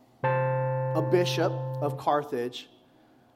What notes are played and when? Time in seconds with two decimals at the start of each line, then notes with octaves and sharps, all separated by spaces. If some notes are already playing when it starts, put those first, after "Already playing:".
0.23 C3 C5 A5